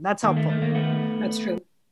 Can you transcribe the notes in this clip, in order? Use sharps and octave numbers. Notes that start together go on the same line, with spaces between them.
D#3 A#3
A3
D#3 A3
A#3
A3 B3